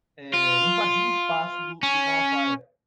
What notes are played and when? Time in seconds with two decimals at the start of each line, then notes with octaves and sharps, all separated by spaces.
0.33 F4
1.83 C#4